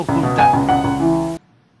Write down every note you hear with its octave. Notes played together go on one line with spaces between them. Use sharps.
C#2
B2
B2 G#5
C#2
C#2 F#5
C#2
E3